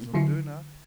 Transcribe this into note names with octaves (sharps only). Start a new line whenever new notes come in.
D3 F#3 E4 C7 C#7